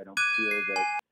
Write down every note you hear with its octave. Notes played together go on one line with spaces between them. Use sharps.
D6 F#6 G#6 D#7
F#6
C7
G#5